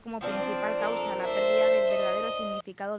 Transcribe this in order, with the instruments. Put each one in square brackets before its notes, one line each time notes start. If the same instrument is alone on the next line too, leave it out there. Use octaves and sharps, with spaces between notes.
[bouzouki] F3 C4 D4
[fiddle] A4 A#4
C5 E5
D#5